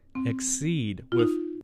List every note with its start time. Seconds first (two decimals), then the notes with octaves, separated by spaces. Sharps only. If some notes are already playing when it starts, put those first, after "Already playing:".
0.15 C4
1.12 F4
1.19 D#4